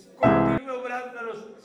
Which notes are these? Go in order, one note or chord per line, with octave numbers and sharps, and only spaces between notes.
C2 C3 E3 G#3 E5